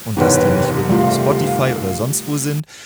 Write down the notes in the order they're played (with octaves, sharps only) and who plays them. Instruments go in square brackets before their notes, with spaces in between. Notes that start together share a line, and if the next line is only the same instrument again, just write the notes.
[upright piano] F#1 E2 G#2 [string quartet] C3 [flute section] B4 C#5 G5
[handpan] G3 A3 F4 [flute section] F5